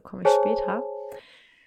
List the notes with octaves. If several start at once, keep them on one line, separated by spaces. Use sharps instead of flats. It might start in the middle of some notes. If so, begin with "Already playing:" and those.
G#4 C5 C#5 G#5 A5